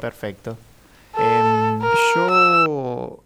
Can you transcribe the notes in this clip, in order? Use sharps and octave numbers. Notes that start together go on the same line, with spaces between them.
A4
A#4
E6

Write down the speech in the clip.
Perfecto. Yo.